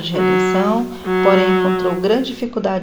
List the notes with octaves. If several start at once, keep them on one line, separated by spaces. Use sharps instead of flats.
F#3
F#3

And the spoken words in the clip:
de redenção, porém encontrou grande dificuldade